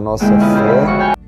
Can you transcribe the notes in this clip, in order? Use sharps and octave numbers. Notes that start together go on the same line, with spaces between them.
B2 D3 G#3 A#3 E4 G4
C#4 E4 F4 B4 C5 D#5
F2 C#3 G4 C5
D2 B5
F3 F#4 C#6
C#5 G5 G#5 B5